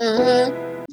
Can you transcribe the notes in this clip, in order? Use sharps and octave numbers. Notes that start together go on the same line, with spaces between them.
C3 F3 G#3 B3 E4 B4